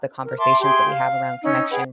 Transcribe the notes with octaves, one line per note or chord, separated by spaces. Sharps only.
A#4
E5 A5 C6 D6
G4 G#4 E5 C6
F5
C#4 D#4 E6
G#4 B4 F#5 G5